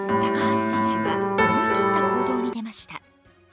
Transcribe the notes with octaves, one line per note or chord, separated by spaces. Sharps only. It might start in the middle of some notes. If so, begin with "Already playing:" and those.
Already playing: G3
A2
A2
A2
G3
A2 A4
G3
F#3